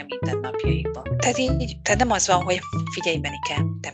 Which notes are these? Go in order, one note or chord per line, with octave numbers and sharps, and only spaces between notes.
B4
G#2 E3 B4
G#4
A4
A4
D2 C#3 E3 G#4
A4
E2 C#5
B2
D5
D5
C#2 C#3 E3 E5
C#2 B2 F#5
G#5
F#2 C#3 E3 A5
C#6
D6
G#2 E3 D6
C#6
A5
E2 D3
A5
B5
G#2 E3 C#6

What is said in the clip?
a mindennapjaikba. Tehát így, tehát nem az van, hogy figyelj, Benike, te